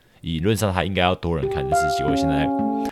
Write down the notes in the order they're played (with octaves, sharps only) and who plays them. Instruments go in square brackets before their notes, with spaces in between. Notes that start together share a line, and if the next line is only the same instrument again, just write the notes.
[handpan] G4
F5
C#4
A3